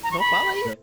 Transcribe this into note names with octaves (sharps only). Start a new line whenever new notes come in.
A#5
C#6
B5